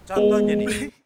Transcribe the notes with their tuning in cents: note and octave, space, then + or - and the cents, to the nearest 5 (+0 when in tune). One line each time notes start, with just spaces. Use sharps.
G#3 +0 B3 -15